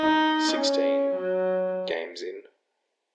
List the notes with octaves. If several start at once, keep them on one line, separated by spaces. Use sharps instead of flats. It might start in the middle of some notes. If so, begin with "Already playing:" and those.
Already playing: D#4
C#4
F#3